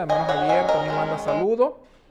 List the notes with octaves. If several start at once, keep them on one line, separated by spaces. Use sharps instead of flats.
F#3 C#4 D#5 G#5
C#5 F#5
F#3 C#4 D#5 G#5
A#4 D#5
D#3 G#3 C#4
G#3